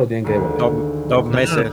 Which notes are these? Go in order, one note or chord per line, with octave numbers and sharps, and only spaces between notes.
G#1 D2 D#3 F5